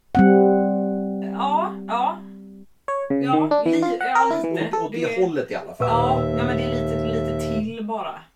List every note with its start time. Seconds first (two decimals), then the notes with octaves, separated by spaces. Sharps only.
0.15 G3 C4 F#5
2.88 C#5
3.10 C#3
3.33 D#3
3.51 D4
3.66 E3
3.82 F4
4.01 F#5
4.15 A#4
4.31 E4
4.44 E3
4.73 A4
5.80 D#2 A#2 B4 E5 E6